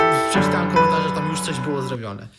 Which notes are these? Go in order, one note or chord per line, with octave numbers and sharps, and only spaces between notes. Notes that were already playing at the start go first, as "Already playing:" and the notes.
Already playing: E4 G4 A4
F#2 D3 G3
B4